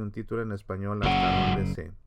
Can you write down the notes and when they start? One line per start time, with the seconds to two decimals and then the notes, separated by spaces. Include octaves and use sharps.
1.03 F#1 A#2 C#3 F#3 F#5